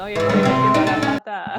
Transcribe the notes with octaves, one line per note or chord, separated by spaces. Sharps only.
G#2 E3
E2 G3 B3
C3 C4
D4 D#4
A4
C#4